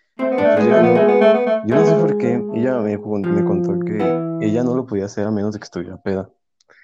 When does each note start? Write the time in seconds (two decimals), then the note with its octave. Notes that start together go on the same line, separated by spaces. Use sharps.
0.19 A3 C4 C5
0.32 B3
0.38 D4 D5
0.45 A3
0.57 G#3 B3 G#4
0.71 A3
0.76 F3 F4
0.83 B3
0.95 G#3 A3 G#4
1.08 B3
1.21 A3
1.34 B3
1.46 A3
1.71 G#3 A3 G#4
1.79 B3
1.87 A3
1.96 F3
2.22 F3
2.48 A3
3.24 F3 F4
4.00 E3 B3 E4